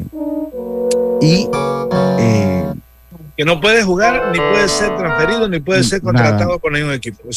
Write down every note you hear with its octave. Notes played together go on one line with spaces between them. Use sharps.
D4 D#4
F#3 A#3 B4
C#3 D6
F#2 C#3
E3 F4 C5 F#5
A4
D3 E3
D3 A3 B3
A#4